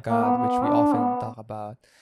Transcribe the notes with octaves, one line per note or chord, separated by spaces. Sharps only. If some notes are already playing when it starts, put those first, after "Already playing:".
A#3
B3
B3
D4
B3